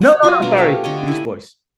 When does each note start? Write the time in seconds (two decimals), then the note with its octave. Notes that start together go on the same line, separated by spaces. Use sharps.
0.01 C#5 F#5
0.23 F#3 F4 F#4 G#5
0.42 B2 D4 A#5
0.57 A3 G4 C#5
0.84 D3 C#5 D#5
1.08 E4 G#5